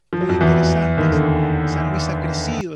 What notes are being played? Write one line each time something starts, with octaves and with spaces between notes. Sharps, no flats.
F3
F#3
F2 F3
E2 E3
D#2 D#3
D3